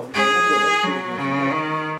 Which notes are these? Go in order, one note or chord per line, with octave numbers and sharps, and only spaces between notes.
G#4
F#3
C#3
D#3